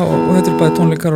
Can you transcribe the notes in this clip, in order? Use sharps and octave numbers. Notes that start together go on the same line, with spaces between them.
E2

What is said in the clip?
og, og þetta eru bæði tónleikar